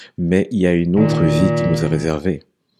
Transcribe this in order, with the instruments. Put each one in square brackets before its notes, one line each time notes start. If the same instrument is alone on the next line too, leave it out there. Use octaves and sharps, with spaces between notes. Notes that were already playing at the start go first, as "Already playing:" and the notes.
[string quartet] A#2 [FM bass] D#3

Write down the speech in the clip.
mais il y a une autre vie qui nous est réservée.